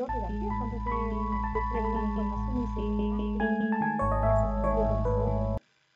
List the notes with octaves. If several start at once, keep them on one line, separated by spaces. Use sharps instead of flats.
A1 A5
G#3
A2 B5
A1
B5
G#3 C#6
G#3
A1 B5
A5
A1 B5
G#3 A5
B5
G#3 A5
G#3
A1
A1
G#3
G#3
G#3
A3 G#5
A3
A5
D#3 G#5
G#1 C#5
D#5
G#2 E5
G#1
D#3 C#5
G#2
G#2 B4
D#3